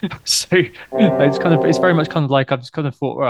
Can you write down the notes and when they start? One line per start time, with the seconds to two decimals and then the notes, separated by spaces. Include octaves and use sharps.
0.93 F#2 C3
1.32 F#2 C3 C4